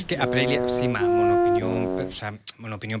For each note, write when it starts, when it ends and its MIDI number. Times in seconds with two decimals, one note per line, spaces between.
0.18 0.91 47
1.01 1.58 65
1.61 2.07 42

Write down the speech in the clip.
es que après, il y a- sí, ma, mon, opinion, per- o sea, mon opinion